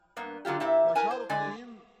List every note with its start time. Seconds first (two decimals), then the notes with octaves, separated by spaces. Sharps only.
0.17 G2 A#3 B3
0.45 D3 F#3 F4 G4
0.60 A#2 E4 G4 E5
0.95 A#4 B4 G#5 A5
1.11 C5
1.29 D3 G#3 D5 G#5